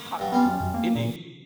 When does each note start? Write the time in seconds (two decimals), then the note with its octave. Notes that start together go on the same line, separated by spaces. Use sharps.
0.19 G2 F#3
0.32 G3 B3 C#4 F4
0.45 F#2
0.60 F#2
0.74 A#3
0.95 A#2